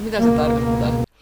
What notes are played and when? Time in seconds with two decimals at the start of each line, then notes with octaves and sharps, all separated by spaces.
0.22 C#2 B2 A#3